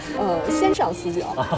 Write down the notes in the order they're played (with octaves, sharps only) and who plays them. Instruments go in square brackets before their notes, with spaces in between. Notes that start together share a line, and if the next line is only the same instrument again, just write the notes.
[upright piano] C4
D4
D#4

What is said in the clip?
呃先上死角，啊